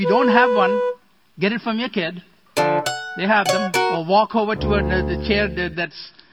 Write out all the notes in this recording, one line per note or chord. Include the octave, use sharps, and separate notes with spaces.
B4
D3 F3
F#5
C#5 F#5
F#4 A#4
D2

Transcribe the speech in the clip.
you don't have one, get it from your kid. They have them, or walk over to a, a chair that's